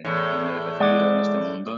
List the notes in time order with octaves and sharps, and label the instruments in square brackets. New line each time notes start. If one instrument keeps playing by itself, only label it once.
[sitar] E2 A2
[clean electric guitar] G#3 D#5 F#5 [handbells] D5 D6